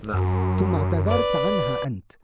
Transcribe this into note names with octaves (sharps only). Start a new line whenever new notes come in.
F#2
B4 D5